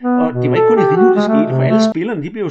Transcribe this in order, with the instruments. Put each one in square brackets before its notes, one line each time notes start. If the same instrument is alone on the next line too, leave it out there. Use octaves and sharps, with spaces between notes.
[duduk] B3
B2
A4
G4
F#4
G#3
A3
C3
A3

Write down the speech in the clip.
Og det var ikke kun i Rio, det skete, for alle spillerne, de blev jo